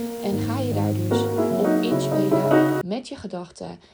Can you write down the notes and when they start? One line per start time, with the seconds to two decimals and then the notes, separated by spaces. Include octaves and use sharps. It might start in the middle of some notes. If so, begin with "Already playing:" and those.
Already playing: A#3
0.31 G#1
0.71 G#1
1.11 A#3 F#4 A#4
1.38 E4 G#4
1.51 F#3
1.64 D#4 F#4
1.91 C#3 E4
2.12 D#4
2.31 C#3 E4
2.51 D#4 F#4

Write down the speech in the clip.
En ga je daar dus op inspelen met je gedachten.